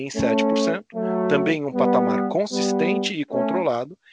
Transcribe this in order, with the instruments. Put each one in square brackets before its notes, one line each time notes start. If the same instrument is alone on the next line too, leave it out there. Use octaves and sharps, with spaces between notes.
[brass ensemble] A3 C#4
F#3 A3
G3 B3
G3 B3
A3 C#4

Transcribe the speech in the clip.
em 7%, também um patamar consistente e controlado,